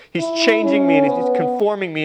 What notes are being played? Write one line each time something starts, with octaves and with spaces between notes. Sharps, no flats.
E4
C#4
B3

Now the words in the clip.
He's changing me and he's conforming me.